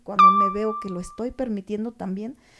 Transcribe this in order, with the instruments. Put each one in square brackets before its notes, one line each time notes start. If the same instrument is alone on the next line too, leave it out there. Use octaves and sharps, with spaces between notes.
[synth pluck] D6